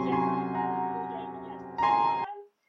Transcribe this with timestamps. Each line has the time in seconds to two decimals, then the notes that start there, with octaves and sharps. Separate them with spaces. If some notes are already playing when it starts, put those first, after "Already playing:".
Already playing: C3 F#3 C#4 G#5 C6 C#6
0.12 G#5 C6
0.55 F#5 A#5
1.78 A#5
1.83 G#5 C6